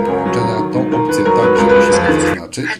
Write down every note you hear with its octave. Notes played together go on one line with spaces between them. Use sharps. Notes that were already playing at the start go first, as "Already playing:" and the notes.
Already playing: C#2 A#4
C#3
F#3
F#3
D#3
G#2
D#3 A#4
D#3 B4
F#3 A#4
F#3 B4
C#2 A#4
B4
C#2
F2
D#3